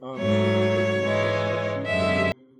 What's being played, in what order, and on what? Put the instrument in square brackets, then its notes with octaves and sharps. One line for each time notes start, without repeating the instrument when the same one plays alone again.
[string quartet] G#2 F#3 A3 C#5
G#2 E3 G#3
F#2 D3 G#3 E5